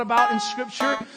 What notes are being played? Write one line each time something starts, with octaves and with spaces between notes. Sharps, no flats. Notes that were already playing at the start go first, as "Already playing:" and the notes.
G#4
A3